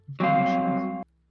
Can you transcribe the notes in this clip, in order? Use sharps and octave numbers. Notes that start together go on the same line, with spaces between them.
F#3 G3 C4 F5